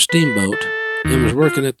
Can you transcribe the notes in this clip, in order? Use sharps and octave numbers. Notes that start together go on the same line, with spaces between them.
B4
A4
D#2
F4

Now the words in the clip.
steamboat and was working at